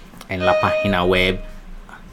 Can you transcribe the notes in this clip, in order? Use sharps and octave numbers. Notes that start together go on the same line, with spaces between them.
D#5